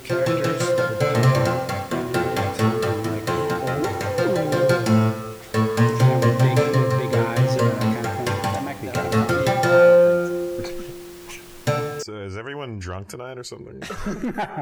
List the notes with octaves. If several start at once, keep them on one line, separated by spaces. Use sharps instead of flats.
F3
E3
E3
F3
F3
D3
A#2
C3
G2
F2
G2
E2
F2
G2
A2
G2
E2
F2
F2
F2
G2
G2
F3
G3
F3
F3
A2
A2
A#2
C3
A#2
C3
D3
C3
C3
A#2
C3
A#2
A2
G2
G2
G2
F2
A2
F3
G3
F3
D3